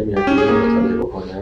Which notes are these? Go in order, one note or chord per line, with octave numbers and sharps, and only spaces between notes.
G4
C#4
G#4
A#3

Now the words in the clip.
میاد بیرون رو مطالعه بکنم.